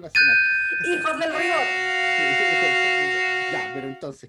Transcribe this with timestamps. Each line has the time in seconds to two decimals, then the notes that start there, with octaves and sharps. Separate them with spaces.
0.15 F#6 G6 A6 D#7
1.32 F#4 F5